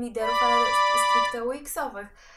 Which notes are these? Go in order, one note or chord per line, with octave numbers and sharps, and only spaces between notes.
D5 B5